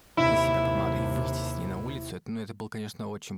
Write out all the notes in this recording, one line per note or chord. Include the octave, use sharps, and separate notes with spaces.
D#2 C3 E4